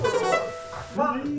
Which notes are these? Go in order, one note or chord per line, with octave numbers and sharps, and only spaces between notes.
B4
A#4
F#4
E5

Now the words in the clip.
oder was? Ach Mann,